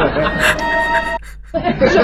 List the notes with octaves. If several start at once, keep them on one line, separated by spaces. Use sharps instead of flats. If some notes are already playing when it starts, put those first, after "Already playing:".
D#5
E5 A#5